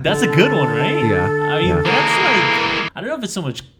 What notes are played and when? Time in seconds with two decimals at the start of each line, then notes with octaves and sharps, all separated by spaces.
0.08 D3 A4
1.85 E3 G#3 A#3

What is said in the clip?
That's a good one, right? Yeah, I mean, yeah. that's like I don't know if it's so much